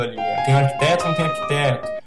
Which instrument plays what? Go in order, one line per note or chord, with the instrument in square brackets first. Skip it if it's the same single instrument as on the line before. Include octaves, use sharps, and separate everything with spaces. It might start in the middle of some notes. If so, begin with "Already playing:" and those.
[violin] F5 [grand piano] G5
[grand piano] G#5
C6
[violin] D#5 [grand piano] D#6
[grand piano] D#6
D6
D#5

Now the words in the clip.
ali. Tem um arquiteto, não tem arquiteto?